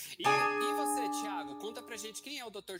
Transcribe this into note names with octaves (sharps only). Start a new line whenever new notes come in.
D4 G#4 G#5